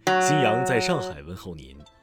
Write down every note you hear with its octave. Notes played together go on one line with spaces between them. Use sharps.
F#3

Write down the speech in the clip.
新阳在上海问候您，